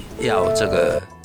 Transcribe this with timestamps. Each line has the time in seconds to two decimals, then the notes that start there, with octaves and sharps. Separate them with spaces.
0.19 A#3 A4
0.37 C3 E5
0.56 E2
0.61 D5
0.73 G3 C5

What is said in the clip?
要这个，